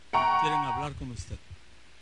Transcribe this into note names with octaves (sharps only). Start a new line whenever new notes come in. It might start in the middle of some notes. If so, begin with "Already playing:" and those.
F#5 G5 A#5 C#6